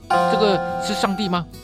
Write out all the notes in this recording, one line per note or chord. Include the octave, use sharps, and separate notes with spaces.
F3 F4 F#5 G5 F6